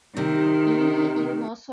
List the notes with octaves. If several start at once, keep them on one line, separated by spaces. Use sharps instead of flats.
C3 D#3